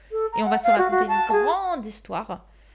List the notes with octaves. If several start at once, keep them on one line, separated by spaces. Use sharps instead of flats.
A4
A#5
F#5
F5
F#4
F#4
A5
G#4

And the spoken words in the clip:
Et on va se raconter une grande histoire